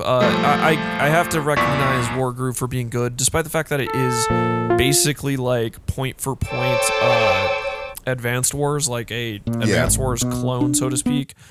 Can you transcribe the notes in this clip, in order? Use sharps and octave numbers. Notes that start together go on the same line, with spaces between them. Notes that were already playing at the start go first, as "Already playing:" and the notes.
A#2 F3 G3 A3
B1 E2 A#2 D5 C#6 B6
A4
A#2 F3
F4
A4 C5 C#5 G5 D6 E6
A#2
G#1
B2
D4
B3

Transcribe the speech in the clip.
Uh I I have to recognize Wargroove for being good, despite the fact that it is basically like point for point uh Advanced Wars, like a Advanced Wars clone, so to speak.